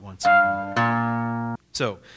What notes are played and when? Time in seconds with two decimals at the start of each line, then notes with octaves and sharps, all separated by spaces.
0.24 G2 F5
0.76 A#2